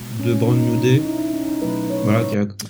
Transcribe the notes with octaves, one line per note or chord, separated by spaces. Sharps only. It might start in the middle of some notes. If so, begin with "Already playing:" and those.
Already playing: B2 G#3
C#4
D#4
D#4
E4
D#4
C#4
D#4
B2 F#3 A3 B4
C#5
C#5